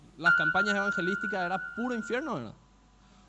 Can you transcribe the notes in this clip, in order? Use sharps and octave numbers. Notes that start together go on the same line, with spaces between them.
F6 F#6